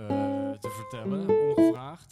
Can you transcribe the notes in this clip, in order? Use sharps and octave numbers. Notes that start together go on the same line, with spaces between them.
C#4
C5
G3
A4
E4